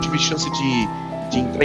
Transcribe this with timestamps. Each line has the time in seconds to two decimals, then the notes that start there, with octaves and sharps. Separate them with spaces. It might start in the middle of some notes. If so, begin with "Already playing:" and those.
Already playing: C2 C3 E3 D6 E6
0.12 E6
0.42 C6
0.52 A#5
0.72 A5
1.12 E5
1.32 E2 E3 G3 G5